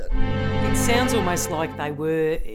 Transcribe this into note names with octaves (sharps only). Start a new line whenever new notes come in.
G1 C#2 C4 A4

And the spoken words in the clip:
it. It sounds almost like they were